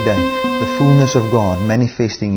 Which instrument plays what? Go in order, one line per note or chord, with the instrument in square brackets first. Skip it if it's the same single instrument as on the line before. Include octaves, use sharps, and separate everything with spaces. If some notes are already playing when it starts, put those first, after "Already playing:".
Already playing: [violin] C5
[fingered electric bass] C4
B3